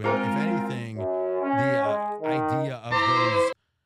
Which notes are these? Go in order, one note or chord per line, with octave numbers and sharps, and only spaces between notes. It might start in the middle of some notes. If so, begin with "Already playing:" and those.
G#3 C4 F4 G#4 A#4 C5
F#2
C#4
G#3
D#3
E4 C5 A#5 D6 C7